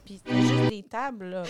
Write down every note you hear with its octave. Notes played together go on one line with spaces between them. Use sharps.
B2 B3 D#4 G4 B4